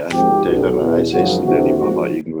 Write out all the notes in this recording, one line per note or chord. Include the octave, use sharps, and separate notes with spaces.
G#1 G#2 F3 G4
B1 B2
E2 B2
G#1 F#2 C#3 F3 F#4
D2 C3 E3 F#4
G#1 G#2 F3 F#4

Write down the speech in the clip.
einen Teller Reis essen, der die Mama irgendwo